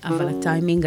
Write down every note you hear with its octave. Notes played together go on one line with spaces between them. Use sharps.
E3
F3
F#2